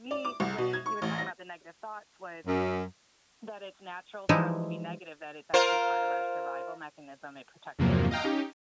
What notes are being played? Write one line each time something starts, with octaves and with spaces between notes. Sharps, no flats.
D5
D6
C2
B2
G#6
C#6
A1
A#6
F#2
E3 F3 G3 G#3 D#4 E4
F4 A#4 C5
E2 G2 C3 F3 F#3 A#3
D#5 F5 G5 A#5
C#4 D#4 G4